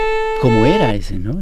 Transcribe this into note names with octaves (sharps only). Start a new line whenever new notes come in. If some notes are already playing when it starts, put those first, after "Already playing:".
Already playing: A4
A4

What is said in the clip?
como era ese, ¿no?